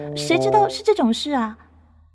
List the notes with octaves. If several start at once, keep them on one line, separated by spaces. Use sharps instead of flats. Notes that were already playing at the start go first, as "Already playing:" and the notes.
Already playing: D3
C3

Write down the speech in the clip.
谁知道是这种事啊？